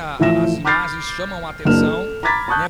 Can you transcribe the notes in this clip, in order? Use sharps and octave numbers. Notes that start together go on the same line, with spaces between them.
A2 E3 F3 E5 A#6 E7
B5 D6 F6 G6 A6 C7
F#1 F#3 A#3 D4 F6 E7
A4
A#5 B5 D6 G#6 A6 B6
A5 C#6 D#6 F#6 G6